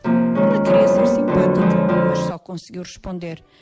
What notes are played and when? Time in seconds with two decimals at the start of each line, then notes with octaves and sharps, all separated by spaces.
0.04 C3 F3 A#3
0.35 D#3 G#3 C#4
0.66 F2 C#3 E3 G3 B3
0.97 A#2 G3 B3
1.28 F2 D3 F#3
1.58 F2 D3 F3 G#3
1.89 F2 D3 F3